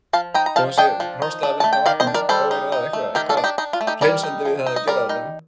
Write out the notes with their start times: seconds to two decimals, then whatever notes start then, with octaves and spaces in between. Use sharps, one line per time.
0.13 F3 F5 A5
0.34 D#4 G5 A#5
0.46 A#5
0.56 F3 F5 A5
0.78 D4 D#5 G5
1.00 F3
1.22 D#4
1.43 D4
1.60 A3 A5
1.73 G5
1.86 D#3 D5 F5
2.00 C5 D#5
2.07 D4
2.14 A#4 D5
2.29 G3 A4 C5
2.51 D#4
2.72 D#4
2.93 A3
3.15 D#3 G4 A#4
3.29 F4 A4
3.37 D4
3.44 D#4 G4
3.58 D4 D#4
3.73 F4
3.81 A3
3.87 D#4 G4
4.01 G3 A#4 D5
4.23 D#4
4.45 F3
4.66 D#4
4.76 D#5
4.88 G3 A#4 D5
5.09 D#4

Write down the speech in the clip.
Þó að sé rástlega lett að vakna, þá er það eitthvað, eitthvað hreinsandi við það að gera þetta,